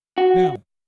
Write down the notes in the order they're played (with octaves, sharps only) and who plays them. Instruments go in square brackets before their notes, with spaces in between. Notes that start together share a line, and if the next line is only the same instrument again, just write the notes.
[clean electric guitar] F#4